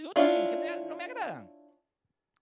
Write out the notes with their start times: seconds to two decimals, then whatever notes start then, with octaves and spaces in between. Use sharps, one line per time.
0.16 C#4 D4 E4 F4